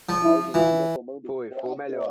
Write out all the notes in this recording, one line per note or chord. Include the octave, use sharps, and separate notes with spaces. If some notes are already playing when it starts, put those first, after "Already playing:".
F3
E4
E3 F4